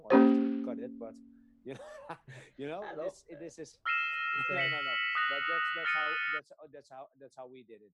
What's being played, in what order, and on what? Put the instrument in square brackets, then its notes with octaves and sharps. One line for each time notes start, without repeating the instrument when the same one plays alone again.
[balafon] A#3 C#4 G4 C5
[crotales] E6 F6 A#6 C7 D#7 E7
B6 C#7 F#7
D#6 F#6 A#6 B6
F6 A6 C#7 D#7